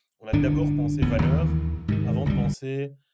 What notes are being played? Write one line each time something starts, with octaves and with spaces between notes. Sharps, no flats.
G1 A2 D3 D4
D1 E2 A2 B3
D#2 D#3 E3
G#2 C3 D#3
G1 C#2 F#2 G3